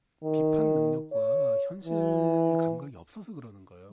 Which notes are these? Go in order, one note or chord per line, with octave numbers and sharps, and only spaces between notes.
D#3
C#5
E3